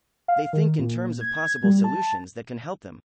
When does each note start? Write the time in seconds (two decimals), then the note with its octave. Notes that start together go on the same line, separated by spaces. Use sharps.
0.28 F5
0.53 D#3
0.79 A#2
1.21 G#6
1.64 G3
1.84 A5